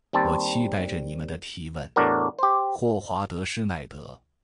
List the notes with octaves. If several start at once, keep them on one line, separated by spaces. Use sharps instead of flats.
D#2 G3 C4 A5
E2 A2 D4 F#4 A#4
G4 C5